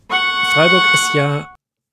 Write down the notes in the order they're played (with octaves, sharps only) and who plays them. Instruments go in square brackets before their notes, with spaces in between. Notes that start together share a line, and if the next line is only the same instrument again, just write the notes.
[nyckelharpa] F#5 C#6